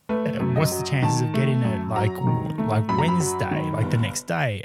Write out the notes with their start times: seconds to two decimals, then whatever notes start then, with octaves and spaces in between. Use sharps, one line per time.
0.09 A3 B4
0.40 F#2
0.56 D#5
0.71 F#3
1.03 D#3 A5
1.34 A3
1.64 F#2
1.96 F#3 A#5
2.27 D#3
2.58 A3
2.89 F#2 B5
2.98 A#5
3.08 B5
3.20 F#3
3.51 D#3
3.82 G1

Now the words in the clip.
uh, What's the chances of getting it like like Wednesday, like the next day?